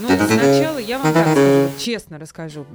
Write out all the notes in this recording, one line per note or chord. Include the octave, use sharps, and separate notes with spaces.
F#2
G#2
A2
C#3
D#3
E3
D#3
C#3